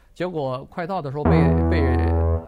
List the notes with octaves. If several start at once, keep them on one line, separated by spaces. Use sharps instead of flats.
E2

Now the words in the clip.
结果快到的时候被被